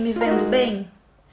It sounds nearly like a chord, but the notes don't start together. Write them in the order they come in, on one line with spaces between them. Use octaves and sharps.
F4 A#4 D#4 F#4 G#3